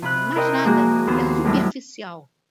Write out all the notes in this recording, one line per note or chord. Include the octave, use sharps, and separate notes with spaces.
C3 F4 B5 F#6
E4 A#4 C5 D#5 G5
F3 G#3 A#3 F#4 G#4
D#2 B3 C4 C5
F#2 A2 F#3 G3 E4